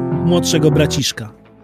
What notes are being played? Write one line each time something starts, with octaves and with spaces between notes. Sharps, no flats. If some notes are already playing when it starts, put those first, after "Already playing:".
Already playing: C3 F3
F2
C4
B2
E2